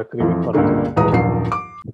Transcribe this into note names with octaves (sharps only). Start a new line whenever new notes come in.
F2 E3 F3
C#2 G2 A#2 D3 A#3
D#1 E3 G#3 B4 A#5 D#6
D#1 A#1 F#2 F3 C7
D6